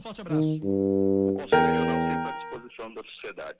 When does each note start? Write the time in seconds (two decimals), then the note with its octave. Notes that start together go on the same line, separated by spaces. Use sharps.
0.30 D#3
0.63 G2
1.52 E2 A#4 G5